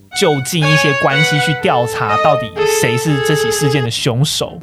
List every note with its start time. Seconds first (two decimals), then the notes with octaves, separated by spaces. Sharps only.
0.13 F#5
0.62 C#5 G#5
1.11 B4 F#5
1.60 A4
2.09 D#5
2.57 G#4 A4
3.07 G#4 A4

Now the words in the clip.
就近一些关系去调查，到底谁是这起事件的凶手。